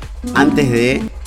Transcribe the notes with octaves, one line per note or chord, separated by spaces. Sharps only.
B3
E3 G#3 A3 C#4 F#4
B3
A3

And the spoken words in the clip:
antes de